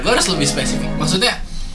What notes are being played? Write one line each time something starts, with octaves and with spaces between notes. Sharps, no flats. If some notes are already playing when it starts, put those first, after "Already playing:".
E3 G#3 B3 D4 D#5 F5
D#3 G#3 B3 D#4 C#5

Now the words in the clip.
Gue harus lebih spesifik. Maksudnya